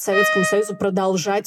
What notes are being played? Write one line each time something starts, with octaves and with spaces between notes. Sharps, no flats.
D#5